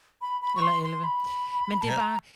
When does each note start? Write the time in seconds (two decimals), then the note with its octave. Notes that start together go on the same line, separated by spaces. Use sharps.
0.22 B5
0.42 B5
0.56 C#6
0.62 C6
0.83 C6
1.04 B5
1.81 A5
1.88 A#5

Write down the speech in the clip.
Eller 11. Men det er ja. bare...